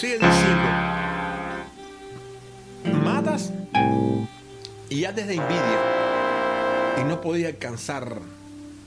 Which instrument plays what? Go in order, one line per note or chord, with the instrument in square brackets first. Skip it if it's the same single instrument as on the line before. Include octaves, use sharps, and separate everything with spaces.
[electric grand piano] C#2 F3 E7
[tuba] A2 [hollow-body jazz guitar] F3 G3
[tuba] C2 [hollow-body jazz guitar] A2 G5 G#5
[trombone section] A#1 A#2 C4 E4 C5